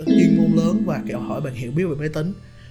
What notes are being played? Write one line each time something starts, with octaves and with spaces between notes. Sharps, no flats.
G#3 A3 B3 C4 E4